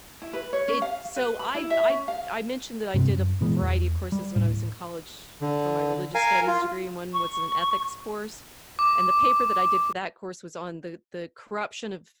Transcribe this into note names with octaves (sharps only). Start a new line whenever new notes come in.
E4
B4
C#5
C#4
F5
B4
B5
E4
E5
C#4
F5
G2 C3 C4
F#2
A#2 E3 G#3 B3
E2
G3
D#1 A2
D3
A#4 F5 G#5
F4
C#6
D6